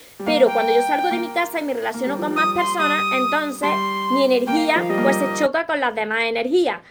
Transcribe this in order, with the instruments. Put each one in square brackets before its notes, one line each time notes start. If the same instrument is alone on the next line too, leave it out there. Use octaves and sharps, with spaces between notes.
[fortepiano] G3
[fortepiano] A#3 [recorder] F5
[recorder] G5
[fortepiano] A#3
A#3
G3
F3
G3
[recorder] D#6
C6
[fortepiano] G3 [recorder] D#6
[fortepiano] G3 [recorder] C6
[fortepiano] A#3 [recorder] G5
[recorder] F5
D#5
[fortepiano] F3 [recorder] F5
[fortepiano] G3 [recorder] D#5
[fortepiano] A#3
G3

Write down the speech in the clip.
Pero cuando yo salgo de mi casa y me relaciono con más personas, entonces mi energía pues se choca con las demás energías.